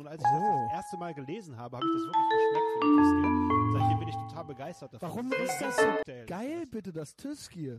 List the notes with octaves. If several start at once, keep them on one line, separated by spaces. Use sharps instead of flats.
G#5
E4
A5
A4
A#5
D4
F2
B3
A2
G5
B4 C5
F#5
B4
C#4 D4 A4 D#5